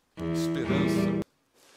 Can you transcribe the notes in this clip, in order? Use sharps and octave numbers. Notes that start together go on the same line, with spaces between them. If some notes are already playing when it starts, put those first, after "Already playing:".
E2
E2 A#2 G3